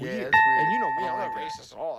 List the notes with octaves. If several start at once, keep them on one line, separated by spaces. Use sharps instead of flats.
A5 A#6